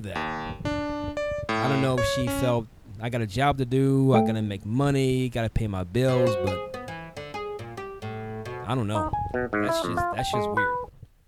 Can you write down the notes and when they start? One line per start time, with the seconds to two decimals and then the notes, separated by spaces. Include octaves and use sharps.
0.15 D#2
0.65 D4
1.17 D5
1.49 A2
1.98 C#5
2.27 C#4
4.14 A3 A4 G5 D7
6.08 C3
6.26 F#4
6.47 G#4
6.74 B3
6.88 E3
7.17 D3
7.34 G#4
7.59 A#2
7.77 G4
8.02 A2
8.45 B2
8.95 D#4
9.13 G#5
9.34 B2
9.53 G#2
9.69 E4
9.84 F2
9.97 F4
10.19 G5
10.33 G#3
10.57 B4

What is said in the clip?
that. I don't know if she felt I got a job to do. I gotta make money. Gotta pay my bills, but I don't know. That's just that's just weird.